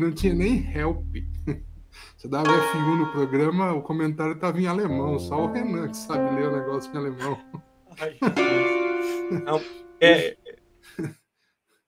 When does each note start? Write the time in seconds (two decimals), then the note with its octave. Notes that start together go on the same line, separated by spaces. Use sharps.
0.20 D#1 C#4
2.45 C#4 A#4
4.89 F2
5.38 A3
6.13 C4
8.36 F4 F#4 D5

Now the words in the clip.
não tinha nem help. Você dava F1 no programa, o comentário estava em alemão, só o Renan que sabe ler o negócio em alemão. Ai, Jesus. Não, é,